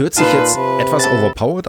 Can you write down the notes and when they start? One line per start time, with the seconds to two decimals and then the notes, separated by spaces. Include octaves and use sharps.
0.17 A#2 D#4 F4 B4 A5 C6
0.55 C3 B4
0.99 A4 A5